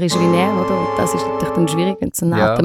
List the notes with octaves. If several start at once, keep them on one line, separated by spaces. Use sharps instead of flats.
G#2 C4 C#4 G#4 A4 D5 C6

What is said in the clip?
ist wie er, oder? Und das ist natürlich dann schwierig, wenn du einen Ja. alten